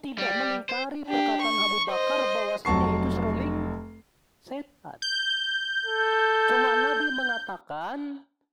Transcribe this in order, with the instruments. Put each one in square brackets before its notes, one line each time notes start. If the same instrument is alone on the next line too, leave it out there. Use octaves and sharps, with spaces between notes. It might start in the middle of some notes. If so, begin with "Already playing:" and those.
[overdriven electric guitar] G3
C5
[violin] D4 G4
C#6
C5 D#5
[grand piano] F1 F#3 A5 C#6 C7
[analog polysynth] G6
[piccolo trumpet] A4